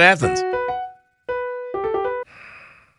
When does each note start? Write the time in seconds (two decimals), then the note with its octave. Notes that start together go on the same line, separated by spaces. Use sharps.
0.23 F#4
0.53 B4
0.68 F#5
1.29 B4
1.74 G4
1.84 A4
1.94 G4
2.05 B4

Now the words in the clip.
Athens.